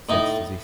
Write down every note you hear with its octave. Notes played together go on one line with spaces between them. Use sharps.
A2 D#4